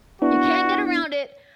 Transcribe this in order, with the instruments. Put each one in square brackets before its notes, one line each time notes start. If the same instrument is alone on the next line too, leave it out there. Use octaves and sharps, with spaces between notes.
[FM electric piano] B3 D4 E4 [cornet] F#4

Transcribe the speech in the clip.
You can't get around it,